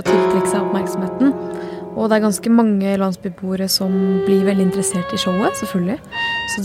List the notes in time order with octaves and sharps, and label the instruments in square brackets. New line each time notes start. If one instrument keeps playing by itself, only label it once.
[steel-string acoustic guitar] F3 F#3 G#3 E4 F4 G#4
[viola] G4
C#5
A#5